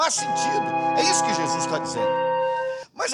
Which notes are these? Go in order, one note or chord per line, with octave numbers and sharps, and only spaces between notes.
C3 E3 G#5
C5 A#5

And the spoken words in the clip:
há sentido. É isso que Jesus está dizendo. Mas,